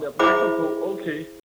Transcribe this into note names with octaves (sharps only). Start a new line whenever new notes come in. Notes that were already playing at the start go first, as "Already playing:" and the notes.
E4 G#4 C5 E5 B5 D6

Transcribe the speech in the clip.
mere opmærksom på, okay,